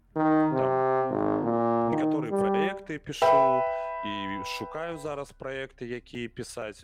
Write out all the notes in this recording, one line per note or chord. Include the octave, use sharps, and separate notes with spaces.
D#3
C3
G#1
A#2
D#3
G3
B4 E5 G5 B5